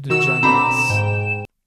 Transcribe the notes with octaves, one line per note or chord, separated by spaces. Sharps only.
D#3 F#4 E6 E7
B2 D3 C4 A#5 B5 D6
G#2 G5